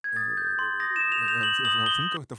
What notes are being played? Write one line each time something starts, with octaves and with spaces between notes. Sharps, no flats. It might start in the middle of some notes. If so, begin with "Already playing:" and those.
G#6
D#6 A6
G6
C6
D#6 A#6
D#6 E7
F7
G6
F7
D#6 F#7
D#6 F#7
D#6 G7